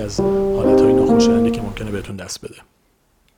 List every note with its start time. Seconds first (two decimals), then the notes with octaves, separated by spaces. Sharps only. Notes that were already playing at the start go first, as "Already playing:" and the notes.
0.18 G3
0.64 C4 D#4 G4
1.09 A#3